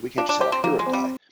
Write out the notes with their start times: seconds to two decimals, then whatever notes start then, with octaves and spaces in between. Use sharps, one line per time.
0.18 D4 F4
0.29 D4
0.41 G4 C5
0.52 C4
0.64 F3 A#3
0.79 G#3
0.86 C4
0.93 G3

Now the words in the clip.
We can't just have our hero die.